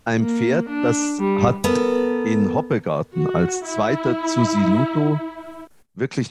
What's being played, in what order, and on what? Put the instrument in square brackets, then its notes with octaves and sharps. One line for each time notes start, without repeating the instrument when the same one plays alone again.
[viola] A#3
D4
G3
[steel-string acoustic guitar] B3 A4 A#4
[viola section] F#4
E4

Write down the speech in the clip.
ein Pferd, das hat in Hoppegarten als Zweiter zu Siluto wirklich